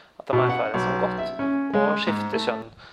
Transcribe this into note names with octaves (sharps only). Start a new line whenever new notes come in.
B2
F#5
B1
E5
C#4
G#3
G#2
A3